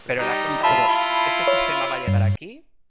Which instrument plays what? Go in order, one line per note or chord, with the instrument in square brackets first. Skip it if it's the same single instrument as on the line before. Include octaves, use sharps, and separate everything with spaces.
[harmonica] G3 D#4
[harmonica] F4 E5 [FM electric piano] A5 B5
[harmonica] E4 F4
[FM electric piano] C#5
G2